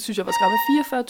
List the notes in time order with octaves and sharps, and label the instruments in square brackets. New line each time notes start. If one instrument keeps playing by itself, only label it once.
[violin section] A#5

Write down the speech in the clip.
synes jeg var skræmmende, 44.000